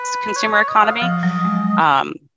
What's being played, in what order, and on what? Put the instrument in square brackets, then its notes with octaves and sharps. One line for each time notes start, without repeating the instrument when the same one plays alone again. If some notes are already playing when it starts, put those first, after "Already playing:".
Already playing: [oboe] B4
C#5
C#5
D#5
F#5
F5
[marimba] F3 [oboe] D#5
[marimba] F#3
G#3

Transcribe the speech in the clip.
consumer economy. Um,